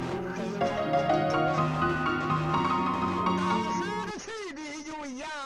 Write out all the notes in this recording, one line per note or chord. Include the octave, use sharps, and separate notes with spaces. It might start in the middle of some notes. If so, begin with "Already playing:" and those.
Already playing: F2 C3
F#3
A3
F#1 C#5 F5
D#5
D#3
C#5 F5
D#3 D#5 F#5
D#3 C#6 F6
D#2 C6 D#6
D#2 D#6 F#6
D#3 C#6 F6
D#2 C6 D#6
F#2 A#5 C#6
C#6
C6 D#6
F#2
C6 D#6
F#2 C6 D#6
C6
F#2 A#5 C#6
A3 A#5 C#6
F3